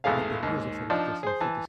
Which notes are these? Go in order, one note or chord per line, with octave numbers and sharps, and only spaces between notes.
G#1 E2 A3 G#4 F5
D#2 G#2
F3 D4 D#4
G#4 C5
E3 A5